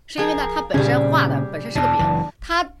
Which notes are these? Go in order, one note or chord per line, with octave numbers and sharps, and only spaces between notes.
F3 G#4 A#4
A#2 C#3 G3 C#4 G#4
E2 B2 D4
F#1 E3